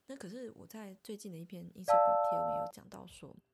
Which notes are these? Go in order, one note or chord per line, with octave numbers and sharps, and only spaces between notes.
D5 F5 A5 E6